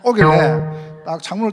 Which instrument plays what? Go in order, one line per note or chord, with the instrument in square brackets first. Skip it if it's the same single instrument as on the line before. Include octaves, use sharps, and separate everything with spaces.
[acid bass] D#3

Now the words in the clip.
오길래 딱 창문을